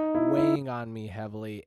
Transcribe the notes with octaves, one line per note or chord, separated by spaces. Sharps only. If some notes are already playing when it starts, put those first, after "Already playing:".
Already playing: D#4
E4
E4